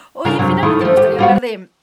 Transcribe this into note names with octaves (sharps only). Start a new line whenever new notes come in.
C#3 D4 A#4
F#2 C3 F#3
D#3 A3 E4
F3 A3
G4
G3 F4 F#4